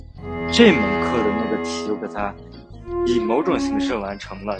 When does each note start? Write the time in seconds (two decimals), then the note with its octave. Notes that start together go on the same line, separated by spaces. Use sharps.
0.22 E2 G#4
2.82 F4
3.43 C#4